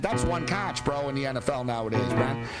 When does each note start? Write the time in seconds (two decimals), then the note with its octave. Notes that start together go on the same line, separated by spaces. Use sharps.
0.12 B2
1.94 B2
2.10 A2
2.17 A#2